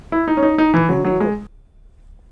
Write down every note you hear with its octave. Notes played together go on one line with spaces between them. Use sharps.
E4
D#4
C#4
D#4
D#4
E3
F#3
F#3
G#3